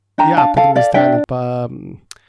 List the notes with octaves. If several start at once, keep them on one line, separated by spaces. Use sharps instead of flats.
D4 G5 A#5
F5 A5
A4 F5 A5
D5 F5
D4 E5 G5